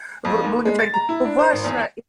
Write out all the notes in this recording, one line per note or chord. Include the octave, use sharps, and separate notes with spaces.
F2
D#2
G#3
A6
A#5
E4
D4
C5
G#1
E2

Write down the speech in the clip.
благотворительностью. Ваша